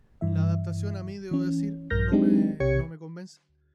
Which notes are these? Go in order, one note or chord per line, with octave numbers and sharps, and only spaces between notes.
G2 E3 E5
E3 C#4
A#1 G2 A#4 F6 G6 A#6
F#3 G#3 C4 D4 D#4 G4
B1 C3 G4 C#5 G#6 C#7